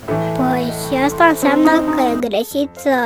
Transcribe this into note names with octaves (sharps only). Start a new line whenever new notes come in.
A2 E3 A3
C4
D#4
D#4